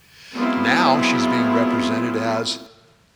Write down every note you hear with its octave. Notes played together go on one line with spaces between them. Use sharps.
F#3 G#3 B3 C4 E4 F4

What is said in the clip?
Now she's being represented as